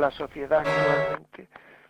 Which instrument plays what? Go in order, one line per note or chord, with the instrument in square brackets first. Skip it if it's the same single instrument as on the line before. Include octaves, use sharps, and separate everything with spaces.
[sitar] D#2 D3 A#4 [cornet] C#5 [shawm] E5